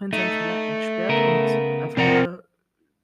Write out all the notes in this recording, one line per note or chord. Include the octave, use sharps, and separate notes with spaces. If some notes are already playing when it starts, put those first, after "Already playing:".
A3 D#4
C#3 B3 A#4
C3 C4 A#4 D5 F#5 A#5